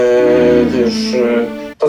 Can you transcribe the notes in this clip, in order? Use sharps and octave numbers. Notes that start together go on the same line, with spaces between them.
E2 B3 C#4 D#4
A3
D4